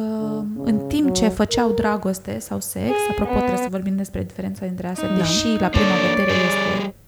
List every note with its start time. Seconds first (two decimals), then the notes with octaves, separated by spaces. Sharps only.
0.19 D3
0.56 C#3
1.02 F#3
1.50 A#4
2.88 G#4
3.25 B3
4.96 D#4
5.74 A#3 D4 A4 C#5 D5
6.29 G3 G#4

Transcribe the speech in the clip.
în timp ce făceau dragoste sau sex, apropo trebuie să vorbim despre diferența dintre astea, da. deși la prima vedere este